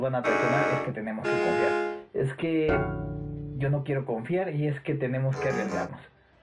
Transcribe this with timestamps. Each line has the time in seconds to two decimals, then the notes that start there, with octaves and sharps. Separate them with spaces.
0.24 F#2 G#3 A3 D4 D#4
1.24 G#3 F4
2.69 A1 F2 D3 E4 F#4 C#5 F5 G5
5.33 E2 D3 G#4
5.50 F#3 G3
5.69 F2 B2 F3 C#4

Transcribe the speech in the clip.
van a traicionar, es que tenemos que confiar, es que yo no quiero confiar y es que tenemos que arriesgarnos.